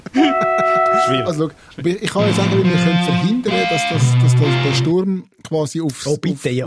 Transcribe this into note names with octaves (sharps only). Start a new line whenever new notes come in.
F#4 E5
A2 F3
F3
G#3 F5
C2 B2
C3 F4